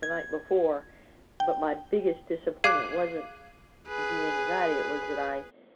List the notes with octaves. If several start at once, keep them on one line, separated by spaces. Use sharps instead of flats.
G#6
G5
G#4 F5 D6 F#6
G#4 B4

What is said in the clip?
the night before, but my biggest disappointment wasn't the anxiety. It was that I,